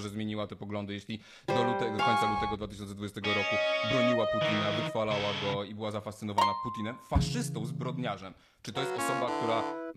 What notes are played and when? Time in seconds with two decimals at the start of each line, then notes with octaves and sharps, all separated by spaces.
1.48 G3 C5
1.99 F5 G#5 C#6
3.25 C#4 D#5
4.42 D#3 E3
5.11 C#3 A4
6.38 A#5 C6
7.15 C#3 E3
8.76 F#3 F#4 B4 F5
8.98 A#3 C#4 F4
9.27 D3 E4 B4